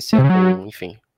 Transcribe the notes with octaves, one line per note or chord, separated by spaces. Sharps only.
A3
C3
C#3
F#3